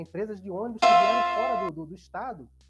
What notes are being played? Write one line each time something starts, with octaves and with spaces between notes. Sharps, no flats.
F4 E5